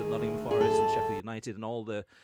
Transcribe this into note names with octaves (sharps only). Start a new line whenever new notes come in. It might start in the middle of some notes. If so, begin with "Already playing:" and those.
Already playing: D#3 G#4
D2
G#4
F#2 A4